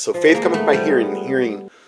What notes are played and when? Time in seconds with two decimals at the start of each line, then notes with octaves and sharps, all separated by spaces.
0.14 F3
0.29 G#3
0.34 A#3
0.44 B3
0.54 A3
0.59 D#4
0.73 F3 G3
0.89 G#3
1.04 B3